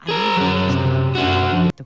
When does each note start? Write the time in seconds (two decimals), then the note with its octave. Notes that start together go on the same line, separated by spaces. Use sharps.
0.09 G#4 A#4
0.37 F#2 F#3 C#4
0.69 C3
1.15 F#2 D4 F#4
1.53 F3